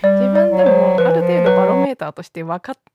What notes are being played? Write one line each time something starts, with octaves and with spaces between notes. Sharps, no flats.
G3 D5
D5
F#3
C#5
C5
F3 B4
E3
F3
F#3 B4